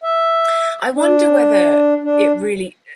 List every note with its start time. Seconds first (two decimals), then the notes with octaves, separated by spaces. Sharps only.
0.03 E5
0.96 D4
2.04 D4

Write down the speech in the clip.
I wonder whether it really,